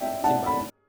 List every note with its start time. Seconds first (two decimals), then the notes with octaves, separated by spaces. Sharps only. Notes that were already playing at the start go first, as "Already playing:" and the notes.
Already playing: E5 G5
0.24 F#5 A5
0.46 B5